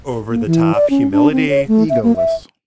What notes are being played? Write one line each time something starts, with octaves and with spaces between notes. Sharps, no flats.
A#3
E3
D5
C#4
D4
C4
C#5
A3
E5
A#3
E5